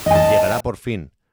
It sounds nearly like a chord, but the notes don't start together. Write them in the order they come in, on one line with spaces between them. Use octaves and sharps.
D#5 G#5 A5